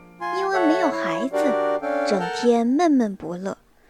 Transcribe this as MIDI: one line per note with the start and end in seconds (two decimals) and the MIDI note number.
0.21 0.46 65
0.21 0.46 80
0.21 0.46 84
0.54 0.90 69
0.54 0.90 73
0.54 0.90 76
0.54 0.90 78
0.91 1.23 64
0.91 1.23 73
1.33 1.76 62
1.33 1.76 66
1.33 1.76 67
1.33 1.76 70
1.33 1.76 74
1.82 2.17 61
1.82 2.17 62
1.82 2.17 69
1.82 2.17 77
1.82 2.17 79
2.20 2.44 69
2.20 2.44 70
2.20 2.44 78
2.20 2.44 81
2.20 2.44 89
2.20 2.44 91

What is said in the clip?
因为没有孩子，整天闷闷不乐。